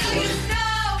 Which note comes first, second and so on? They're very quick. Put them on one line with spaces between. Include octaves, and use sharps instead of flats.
C#3 G3 E3 F3